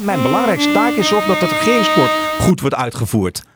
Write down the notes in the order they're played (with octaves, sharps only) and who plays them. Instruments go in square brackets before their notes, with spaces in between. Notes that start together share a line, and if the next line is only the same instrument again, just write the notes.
[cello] C4
D4
D#4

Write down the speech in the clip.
Mijn belangrijkste taak is zorgen dat het regeerakkoord goed wordt uitgevoerd.